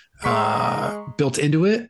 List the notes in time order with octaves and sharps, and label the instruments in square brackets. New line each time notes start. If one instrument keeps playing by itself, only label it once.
[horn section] G#3 [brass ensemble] A#5 [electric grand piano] C6 C#6 B6